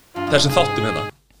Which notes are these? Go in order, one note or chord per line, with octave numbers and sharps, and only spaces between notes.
G2 F4
F2
G2
G#2 G#4